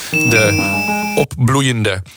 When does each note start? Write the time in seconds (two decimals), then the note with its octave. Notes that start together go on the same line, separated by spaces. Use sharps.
0.12 D#3 E7
0.29 G2
0.35 D7
0.44 D#3
0.59 G2
0.72 G#3
0.88 G#3
1.03 G#3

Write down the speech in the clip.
de opbloeiende